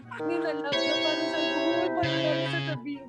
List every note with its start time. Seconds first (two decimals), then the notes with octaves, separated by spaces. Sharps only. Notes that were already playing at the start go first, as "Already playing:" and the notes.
0.19 D#3
0.73 C3 E4 C5 C#5 E5
2.03 C#3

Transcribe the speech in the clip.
ni na Love na parang sabi ko, huy, paano natin sasabihin